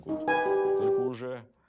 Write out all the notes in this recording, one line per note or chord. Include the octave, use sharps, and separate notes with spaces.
D#4
B4 G#5
G4
G4
G4